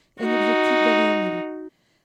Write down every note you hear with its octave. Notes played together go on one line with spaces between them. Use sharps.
D#4 F#4